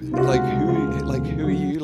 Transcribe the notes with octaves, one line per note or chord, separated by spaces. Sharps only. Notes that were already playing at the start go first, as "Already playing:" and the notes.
Already playing: C2 D#3
C3 F4
F#4
C#2
G#3
C#3 F4
D2
E1
E3
F#3 F#4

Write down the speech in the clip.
and like who like who are you?